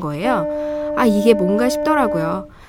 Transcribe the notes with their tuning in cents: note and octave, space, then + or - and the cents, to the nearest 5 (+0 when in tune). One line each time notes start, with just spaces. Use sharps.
D4 +30